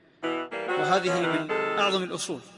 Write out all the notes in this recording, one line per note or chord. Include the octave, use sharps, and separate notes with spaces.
B2 E3
E3 G3 A#3
F#3 G3 C4 F#4
B2 A#3 C#4 F4 C#5
C3 D#3 E3
C3 D#3 G#3 A4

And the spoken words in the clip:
وهذه من أعظم الأصول.